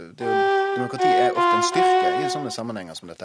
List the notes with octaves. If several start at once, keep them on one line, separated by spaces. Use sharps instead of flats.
G4
F#4
F4
F#4